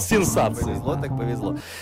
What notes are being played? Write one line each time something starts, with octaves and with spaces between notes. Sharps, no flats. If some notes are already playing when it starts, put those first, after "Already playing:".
A1 F3 G3 D4
A2 A3 A#3 D4
E2 A#2 D3
C#3
C3
D4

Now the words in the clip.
Сенсация. Повезло, да. так повезло.